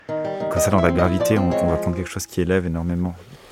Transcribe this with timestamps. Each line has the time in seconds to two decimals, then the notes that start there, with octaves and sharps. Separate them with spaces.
0.09 D#3
0.25 G3
0.40 D#3
0.56 G3 D#5
0.72 E4
0.78 E5
0.89 C4
0.99 D#5
1.04 E4
1.20 F3 D5
1.36 C4
1.51 G#3 C#5
1.68 F3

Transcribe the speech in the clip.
comme ça dans la gravité on, on va prendre quelque chose qui élève énormément